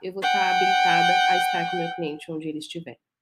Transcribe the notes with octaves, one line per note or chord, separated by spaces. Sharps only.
F#5 G5